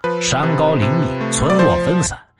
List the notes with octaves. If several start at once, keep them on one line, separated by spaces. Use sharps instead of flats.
F3 B4
C3
C3
A3
D5
F3 C5